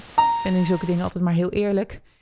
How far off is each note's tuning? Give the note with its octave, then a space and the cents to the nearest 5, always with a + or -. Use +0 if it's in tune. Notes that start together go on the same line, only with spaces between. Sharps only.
A#5 -5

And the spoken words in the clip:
Ik ben in zulke dingen altijd maar heel eerlijk.